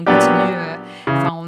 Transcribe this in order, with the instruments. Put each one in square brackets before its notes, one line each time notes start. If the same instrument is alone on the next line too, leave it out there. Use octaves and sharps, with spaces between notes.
[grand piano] A#2 F#3 B3 D4 G4
C#3 E3